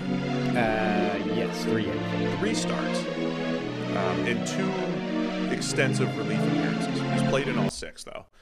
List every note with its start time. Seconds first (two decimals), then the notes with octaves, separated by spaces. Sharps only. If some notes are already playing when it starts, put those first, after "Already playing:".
Already playing: C#3 F#3 B3 F5
0.13 E5
0.44 F#3 A3 D4 F4 D#5
0.76 A4
1.06 F3 A#3 D#4 A4
1.68 A2 F3 A3 D4 F4
2.00 B4
2.31 F3 A#3 D#4 C5
2.62 C#5
2.92 E3 G#3 B3
3.54 B2 F#3 A3 D4 D#5
4.17 D#3 F#3 B3 E5
4.48 C5
4.79 F#3 A#3 D#4 D5
5.09 E5
5.41 C3 D#3 G#3 F5
5.71 F5
6.03 C#3 E3 A3 D4 F5
6.35 F#5
6.65 C#3 F3 A3 C4 F5
6.97 C5
7.27 D3 G3 A#3 D#4 B4